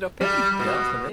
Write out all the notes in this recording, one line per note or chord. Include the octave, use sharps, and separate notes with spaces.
G3
B2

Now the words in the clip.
Drop-In. Ja, stemmer.